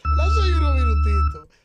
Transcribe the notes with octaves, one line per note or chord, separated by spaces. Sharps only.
D2 E6